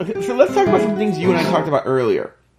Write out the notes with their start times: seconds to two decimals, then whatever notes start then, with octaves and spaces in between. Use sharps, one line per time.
0.15 G4
0.48 C4
0.66 E3 G3 D4 E4 G#4
0.96 F#4
1.22 F#3 B3 F4 A4 A#4
1.44 C3 E3 A#3 C#4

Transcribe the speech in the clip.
Okay, so let's talk about some things you and I talked about earlier.